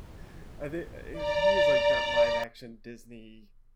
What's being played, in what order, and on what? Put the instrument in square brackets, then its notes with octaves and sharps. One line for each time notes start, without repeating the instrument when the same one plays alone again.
[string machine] D5 A#5